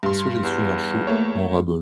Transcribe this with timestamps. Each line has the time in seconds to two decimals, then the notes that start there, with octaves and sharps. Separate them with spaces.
0.03 G2 C6
0.43 E2
1.07 A3 A#3 C#5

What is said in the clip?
Est-ce que j'ai des souvenirs chauds en rab?